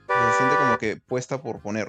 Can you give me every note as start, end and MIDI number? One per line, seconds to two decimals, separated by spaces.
0.09 0.75 67
0.09 0.75 71
0.09 0.75 74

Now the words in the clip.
O sea, se siente como que puesta por poner.